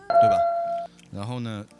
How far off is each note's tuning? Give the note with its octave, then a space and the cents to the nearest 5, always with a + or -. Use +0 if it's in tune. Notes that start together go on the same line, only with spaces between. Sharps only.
F5 -40